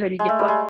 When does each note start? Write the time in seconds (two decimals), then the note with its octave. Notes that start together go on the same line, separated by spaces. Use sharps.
0.19 G#3
0.29 A3
0.39 G3
0.48 G#3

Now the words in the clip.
va lui dire quoi?